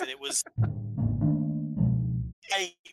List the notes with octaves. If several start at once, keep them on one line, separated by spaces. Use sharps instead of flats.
A2 D3 G3
G#1 A2 C#3 A#3
D#3 A3 A#3 D4
C#2 B2 F3 G#3